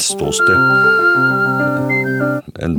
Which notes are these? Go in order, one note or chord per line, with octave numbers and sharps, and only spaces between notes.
G3
A4
F4 F6
C3
G3
A4
F4
C3
G3
C3
D4
C3
G3 C7
C3 G6
D4 F6